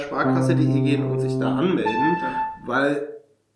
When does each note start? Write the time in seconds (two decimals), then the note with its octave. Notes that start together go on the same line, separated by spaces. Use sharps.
0.24 C3
1.85 A5